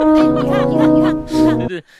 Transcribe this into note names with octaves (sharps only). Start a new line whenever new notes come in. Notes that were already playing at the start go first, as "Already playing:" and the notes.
Already playing: D#4
C#3 E3 B3
C#4
D#4
B2 A#3 D#4